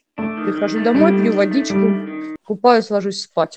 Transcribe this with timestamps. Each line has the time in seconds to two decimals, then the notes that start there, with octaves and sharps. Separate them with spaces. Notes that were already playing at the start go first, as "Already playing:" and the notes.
0.18 A3 D4
0.37 D#3
0.56 D#3
0.75 A3
0.95 G3 D4
1.12 D#3
1.32 D#3
1.51 A3
1.70 G3 D4
1.89 D#3
2.07 D#3